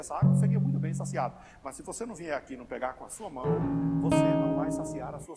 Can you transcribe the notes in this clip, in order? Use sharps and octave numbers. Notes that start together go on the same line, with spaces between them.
C#3 F#3
A#1 D#3 E3 A4
B1 C#4
B1 D3 G#3 D#4